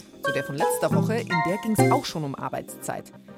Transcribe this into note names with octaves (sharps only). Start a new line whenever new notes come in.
C#5 G6
A4 B4 G#5
A#2 E3 G3
F5 A#5 C6 A#6 C7
B2 C4 F4 G4 G5 C7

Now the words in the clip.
zu der von letzter Woche, in der ging es auch schon um Arbeitszeit.